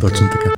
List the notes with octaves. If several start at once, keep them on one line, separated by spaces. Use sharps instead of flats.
A4
A4
A4